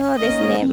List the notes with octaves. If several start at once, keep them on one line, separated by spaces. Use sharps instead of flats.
D#3 A#3 C#4 D#5